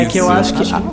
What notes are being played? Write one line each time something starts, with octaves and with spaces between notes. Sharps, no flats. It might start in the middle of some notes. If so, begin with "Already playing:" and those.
A3 C#4
F#2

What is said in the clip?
é que eu acho que.